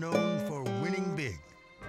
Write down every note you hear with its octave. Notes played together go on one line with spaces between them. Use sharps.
G#3 D5
G3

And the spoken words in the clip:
known for winning big.